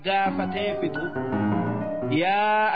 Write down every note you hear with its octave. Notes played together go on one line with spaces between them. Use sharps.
F#2
F#5
D#5
G4
D3
F#6
C3
G#2
A#1
D4
D#5
B2